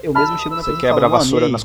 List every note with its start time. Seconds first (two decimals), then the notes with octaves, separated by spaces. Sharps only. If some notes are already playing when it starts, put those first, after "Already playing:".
0.15 A5 B5 F6
0.27 E6
0.39 D#6
0.50 E6
0.63 E6
0.85 D#6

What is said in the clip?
eu mesmo chego na Você pessoa e quebra a falo, vassoura "Mano, e aí, nas